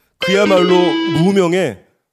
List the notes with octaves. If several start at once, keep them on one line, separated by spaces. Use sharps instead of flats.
C5
A#4
D#4
G#4
E4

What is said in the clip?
그야말로 무명의